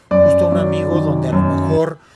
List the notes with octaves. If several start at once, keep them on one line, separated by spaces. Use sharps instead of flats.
F#2 D5
F#3
D#3
F#2